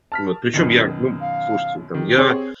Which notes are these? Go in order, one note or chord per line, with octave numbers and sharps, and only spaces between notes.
A5 F6 B6
F#2 B2 D#3
F5
D#3 G4
C4 G#4 C#5